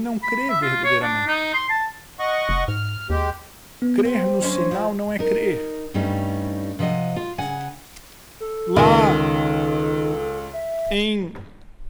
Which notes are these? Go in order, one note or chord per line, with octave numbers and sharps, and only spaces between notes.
B5
E5
F4
C#5
D4
D#4
C6
A5
D#5 F#5 C#6
F1
G#2 F6
D#2 G#3 G4
B3
C4
D2 F#3 C#4 C5 C6
F3
D#4 A#4
G2 G3 A3 C#4 D#4
C3 F3 B4 D#5 F#5
F4
C#3 F#5 G#5
A4
C#2 D#3
E5